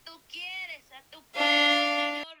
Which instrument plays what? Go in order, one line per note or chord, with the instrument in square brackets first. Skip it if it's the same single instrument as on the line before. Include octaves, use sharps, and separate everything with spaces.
[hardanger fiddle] D4 F5